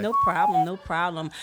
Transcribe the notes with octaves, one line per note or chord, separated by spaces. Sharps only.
C#6
G#5
F#5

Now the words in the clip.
No problem, no problem.